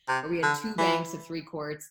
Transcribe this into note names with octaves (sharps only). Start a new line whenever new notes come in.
C3
D3
E3